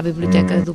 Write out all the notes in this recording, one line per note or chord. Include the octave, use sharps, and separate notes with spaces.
F#2